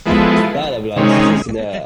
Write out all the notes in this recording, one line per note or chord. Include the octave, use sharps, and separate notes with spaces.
F3 G#3 B3 E4 A4
C3 D#3 G#3 C#4